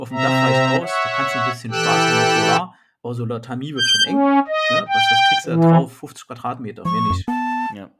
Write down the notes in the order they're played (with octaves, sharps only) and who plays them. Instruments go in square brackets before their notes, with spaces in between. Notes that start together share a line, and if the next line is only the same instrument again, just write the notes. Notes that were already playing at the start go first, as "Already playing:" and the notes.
[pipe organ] C3 C4 E5 A#5
C#5 E5 F#5
E3 G4 A4 G5 E6 F#6
G6
C#4
D#5
G5
E3
[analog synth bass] F3 [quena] C#6
[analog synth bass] F#2
[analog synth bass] B3 [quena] A5